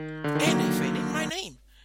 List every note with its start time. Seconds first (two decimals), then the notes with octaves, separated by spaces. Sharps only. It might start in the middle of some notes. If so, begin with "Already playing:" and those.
Already playing: D#3
0.24 D3
0.35 D#3
0.46 F#3 A#3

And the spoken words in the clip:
anything in my name.